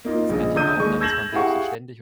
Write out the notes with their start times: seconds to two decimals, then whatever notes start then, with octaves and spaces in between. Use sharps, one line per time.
0.05 A#3 D#4 F4
0.30 A#1 C#3 D#5
0.56 D3 D5 D#6 E6 G6 D#7
0.76 D#2 G#3 C#6
1.00 E6 G6 G#6 A#6 E7 F#7
1.32 E4 G4 G#4 F5 F#5 C#6